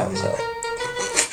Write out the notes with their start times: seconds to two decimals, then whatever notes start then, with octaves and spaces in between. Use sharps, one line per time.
0.15 A#4
0.39 A#4
0.64 A#4
0.80 B4
0.95 B4
1.11 A#4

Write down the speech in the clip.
So,